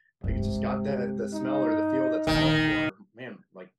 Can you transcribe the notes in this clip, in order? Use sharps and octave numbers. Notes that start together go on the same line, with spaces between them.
G2 C3 G#3
D#4
A#1 D3 D#3